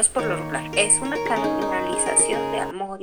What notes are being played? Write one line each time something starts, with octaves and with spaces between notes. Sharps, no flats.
D#3 A#3 C#5
A#4
C#5
A#4
G#4
C#4
D#4
D#4
G#4
A#4
A#4
C#3 G#3 G#4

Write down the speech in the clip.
es por lo regular, es una canalización de amor